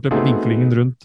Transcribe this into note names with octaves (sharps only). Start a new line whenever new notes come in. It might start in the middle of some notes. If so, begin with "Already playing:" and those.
A3 B3 C4 D#4 F#4 G#4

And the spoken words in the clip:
til på vinklingen rundt